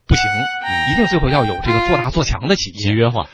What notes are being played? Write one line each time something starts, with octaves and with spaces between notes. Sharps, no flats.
F#5
G5 A#5
G5
F4